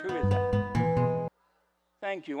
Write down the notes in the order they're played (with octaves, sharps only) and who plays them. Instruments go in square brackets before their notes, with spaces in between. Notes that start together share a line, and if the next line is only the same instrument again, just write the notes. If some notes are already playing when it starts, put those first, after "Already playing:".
Already playing: [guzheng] D#4
B3
[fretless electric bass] G2
[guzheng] B3
[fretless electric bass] G#2 [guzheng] B3
[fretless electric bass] A#2 [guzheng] E3
[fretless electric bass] B2 [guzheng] G#3